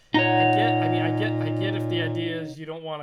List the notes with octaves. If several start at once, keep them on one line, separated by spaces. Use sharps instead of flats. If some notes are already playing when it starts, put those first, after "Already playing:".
A#2 D#4 C#5 F#5 A#5